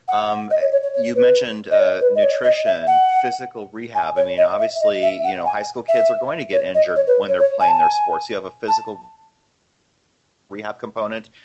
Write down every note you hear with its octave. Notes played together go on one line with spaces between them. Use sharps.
F#5
D#5
C#5
C#5
C#5
C#5
B4
D#5
C#5
B4
D#5
C#5
D#5
E5
F#5
G#5
C#5
D#5
E5
D#5
E5
F#5
G#5
E5
C#5
D#5
C#5
B4
C#5
C#5
G#5
A5
G#5
A5